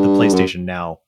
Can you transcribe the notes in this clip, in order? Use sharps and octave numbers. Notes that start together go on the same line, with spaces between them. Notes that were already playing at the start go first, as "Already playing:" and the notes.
Already playing: G2
F#2